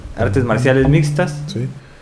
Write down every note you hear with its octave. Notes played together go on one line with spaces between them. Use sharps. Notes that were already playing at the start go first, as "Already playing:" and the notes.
G2
A2
C#3
B2
D3
C#3
D3
G3
F#3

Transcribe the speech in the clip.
artes marciales mixtas. sí.